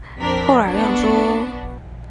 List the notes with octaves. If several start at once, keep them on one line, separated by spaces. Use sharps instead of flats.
F2 C4 D4 A#4 B6
B3 D4 F#4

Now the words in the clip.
后来我想说，